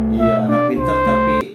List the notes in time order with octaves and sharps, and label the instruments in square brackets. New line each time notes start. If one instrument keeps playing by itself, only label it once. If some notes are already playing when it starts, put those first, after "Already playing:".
Already playing: [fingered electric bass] C2 A3
[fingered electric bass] B2 [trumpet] E5
[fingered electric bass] D4 [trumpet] D5
[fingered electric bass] C2 [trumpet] C5
[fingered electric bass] A3